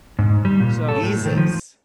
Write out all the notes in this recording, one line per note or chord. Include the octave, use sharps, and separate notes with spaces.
G#2
G3
A#2
A4
A2
D#3
F3